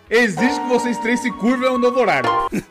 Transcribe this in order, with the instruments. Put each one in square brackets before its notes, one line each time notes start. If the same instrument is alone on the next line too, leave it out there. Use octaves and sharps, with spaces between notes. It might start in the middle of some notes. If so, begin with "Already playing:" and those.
[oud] A3 D4 [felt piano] A#4 C5 F#5 [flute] A#5
[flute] C#6
[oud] A#2 G4 [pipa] F4 C6 [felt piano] A#4